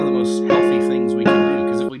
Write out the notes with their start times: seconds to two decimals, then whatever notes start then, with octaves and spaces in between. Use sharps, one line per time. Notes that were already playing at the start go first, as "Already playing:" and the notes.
Already playing: G#3 F4 C#5
0.50 G#3 F4 C#5
1.26 G#3 F4 C#5